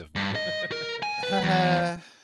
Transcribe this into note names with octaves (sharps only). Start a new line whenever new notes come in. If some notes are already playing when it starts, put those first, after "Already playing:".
G2
D#5
A#4
G#5
B4
E2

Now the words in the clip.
of one. uh,